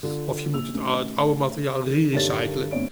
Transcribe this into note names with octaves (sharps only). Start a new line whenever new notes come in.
D3 F4
A#1 E6 F7
A1 D#3
A4
G2 D3 D#3 G3 C#5 A6
G#1 D2 B3 D4 C#5 D7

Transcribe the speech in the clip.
Of je moet het, ou- het oude materiaal re-recyclen.